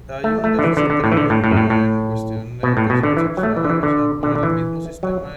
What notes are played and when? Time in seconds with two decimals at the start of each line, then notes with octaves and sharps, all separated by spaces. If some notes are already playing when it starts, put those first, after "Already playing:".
0.24 A3
0.44 A3
0.59 D3
0.64 E3
0.77 D3
0.90 D3
1.04 A2
1.12 E3
1.17 D3
1.30 A2
1.44 A2
1.51 F#2
1.57 A2
1.70 A2
2.63 B2
2.77 A2
2.90 B2
3.03 D3
3.17 E3
3.37 F#3
3.43 A3
3.56 E3
3.64 D3
3.70 E3
3.83 D3
4.23 D3
4.35 D3
4.43 E3
5.03 F#3